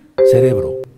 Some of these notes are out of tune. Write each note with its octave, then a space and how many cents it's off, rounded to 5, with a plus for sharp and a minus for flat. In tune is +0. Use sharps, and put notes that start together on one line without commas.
G4 +0 C5 +0